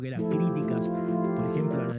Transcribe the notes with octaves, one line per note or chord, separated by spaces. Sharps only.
F3 A3 E4 A4
G4
F4
F3 A3 E4
F4
F3 A3 E4 F4
G4
A4
F3 A3 E4 A#4
D5